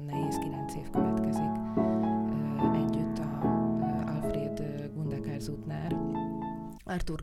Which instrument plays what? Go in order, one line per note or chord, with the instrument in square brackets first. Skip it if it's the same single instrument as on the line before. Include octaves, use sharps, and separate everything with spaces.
[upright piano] F#2 E3 G#3 A5
G#5
A5
G#5
A2 F#3 A3 F#5
G#5
A2 F#3 A3 E5
G#5
E2 B2 A3 A5
E2 B2 A3 G#5
F#5
A2 G#3 E5
A2 G#3
E2 C#3 E3 A3 G#5
A5
A5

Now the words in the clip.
nehéz kilenc év következik együtt a Alfred Gundakár Zutner, Artur